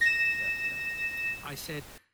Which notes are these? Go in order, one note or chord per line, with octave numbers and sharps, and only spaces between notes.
A#6 E7